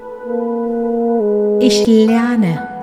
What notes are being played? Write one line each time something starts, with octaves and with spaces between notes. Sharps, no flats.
A#3
G#3